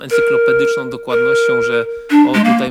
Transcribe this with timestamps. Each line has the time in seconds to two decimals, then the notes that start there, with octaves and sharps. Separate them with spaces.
0.11 A#4
1.11 A#4
2.10 D4
2.34 G#3
2.44 A#3